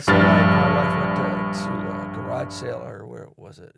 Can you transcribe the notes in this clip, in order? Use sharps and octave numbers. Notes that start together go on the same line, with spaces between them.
A#1 G2 D4 F6 A6